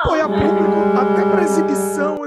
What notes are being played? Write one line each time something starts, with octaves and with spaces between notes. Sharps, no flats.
G3 G#3